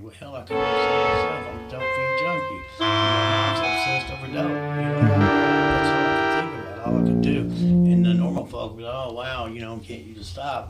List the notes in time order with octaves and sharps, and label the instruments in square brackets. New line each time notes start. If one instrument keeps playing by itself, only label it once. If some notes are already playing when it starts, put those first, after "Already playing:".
[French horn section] A#3 B3 C#4 A4
[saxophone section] C5
[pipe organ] G#2 C6 D6 [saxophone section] E4
[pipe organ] F#5 G#5
[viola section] D3 D4
[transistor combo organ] E4 G4 A#4
[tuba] A#1
F3